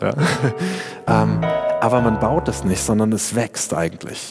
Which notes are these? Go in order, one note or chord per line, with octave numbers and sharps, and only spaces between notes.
A3 B3 G4 A4 A#4
A1
A#4 C#5 D#5 E5 F#5 B5
C#2 A5 F#6